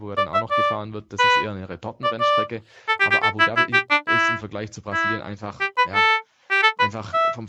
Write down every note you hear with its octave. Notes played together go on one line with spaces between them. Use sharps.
D5
E5
D5
B4
D5
D5
A4
G4
G4
A4
E4
E4
G4
D4
E4
E4
G4
B4
A4
G4
A4
B4
E5